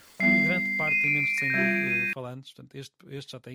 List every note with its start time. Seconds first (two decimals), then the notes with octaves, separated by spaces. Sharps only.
0.20 G3 B3 E4 C7
0.87 D#7
1.04 D7
1.20 D7
1.38 A#6
1.50 G6
1.54 G3 C4 F4 G#6
1.71 D7
1.87 D#7